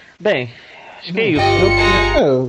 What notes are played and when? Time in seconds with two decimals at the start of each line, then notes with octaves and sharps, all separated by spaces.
1.36 G1 F4 G4 D5 D#5 C#7
1.77 G#3 A#5